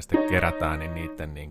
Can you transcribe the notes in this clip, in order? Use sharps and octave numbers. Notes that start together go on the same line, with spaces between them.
D#4 C#5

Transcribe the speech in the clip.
sitten kerätään, niin niiden niin